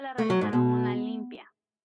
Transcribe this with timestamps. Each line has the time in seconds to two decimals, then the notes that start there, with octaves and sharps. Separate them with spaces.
0.18 A3
0.30 F#3
0.41 G#2
0.53 B2